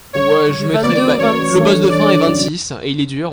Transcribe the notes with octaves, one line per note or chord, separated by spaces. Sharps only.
D2 D3 G3 C#5
D2 D3 G3
E3 A3 C#4 F#4 B4 D5
E3 A3 C#4 F#4 B4 C#5
E3 G3 D4 A4 C#5
E3 G3 D4 A4 C#5 D5
C#3 F#3 C#4 F#4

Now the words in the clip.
Ouais, je mettrais. Bah, le boss de fin est 26 et il est dur.